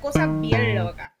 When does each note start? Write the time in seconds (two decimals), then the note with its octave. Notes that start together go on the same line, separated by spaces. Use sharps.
0.15 D#3
0.52 A2